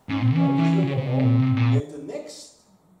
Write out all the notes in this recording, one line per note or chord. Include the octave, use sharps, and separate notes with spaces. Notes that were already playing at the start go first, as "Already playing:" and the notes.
G#2 C#4
A#2 C4
E3 C#4
C#3
E3
C#3
C#3
C3 C4
C3
A#2
C3
G#2
A#2